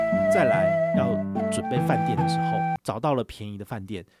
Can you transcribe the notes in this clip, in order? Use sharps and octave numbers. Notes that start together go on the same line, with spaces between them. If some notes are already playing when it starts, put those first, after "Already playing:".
Already playing: A1 E5
G2
E3
G2
A3 E5 G5
G5
E3
G5
E3 G5 A5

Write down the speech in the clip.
再来要准备饭店的时候，找到了便宜的饭店，